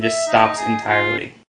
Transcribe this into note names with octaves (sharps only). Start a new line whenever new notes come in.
E5
D#4
G#4
F4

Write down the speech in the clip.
just stops entirely.